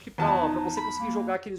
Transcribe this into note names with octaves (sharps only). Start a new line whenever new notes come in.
E2 F3 A5
D#4
B5
A#3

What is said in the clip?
que pra, pra você conseguir jogar aqueles